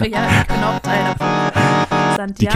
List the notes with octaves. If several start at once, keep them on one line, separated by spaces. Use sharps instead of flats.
C#3 F#3 A#3
C#3 F#3 A#3
C#3 F#3 A#3
D3 F#3 A#3 D#4 G#4
D3 F#3 A#3 D#4 G#4
D3 F#3 A#3 D#4 G#4